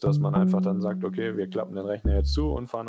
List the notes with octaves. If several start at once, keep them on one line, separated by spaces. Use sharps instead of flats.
D3
F#3
C#2